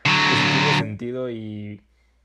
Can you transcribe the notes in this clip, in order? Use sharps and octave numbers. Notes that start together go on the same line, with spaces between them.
D3 F#3